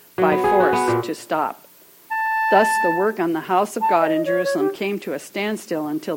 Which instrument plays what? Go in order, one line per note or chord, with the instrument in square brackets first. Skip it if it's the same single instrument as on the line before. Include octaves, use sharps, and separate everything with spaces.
[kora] F#3
B3
G#4
F#4
B3
A#2
[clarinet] A5
[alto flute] A5
D#5
C#5
C#5
G4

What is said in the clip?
by force to stop. Thus, the work on the house of God in Jerusalem came to a standstill until